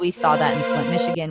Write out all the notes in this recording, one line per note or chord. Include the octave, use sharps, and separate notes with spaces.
A#3 B4 C5 F5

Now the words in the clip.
We saw that in Flint, Michigan.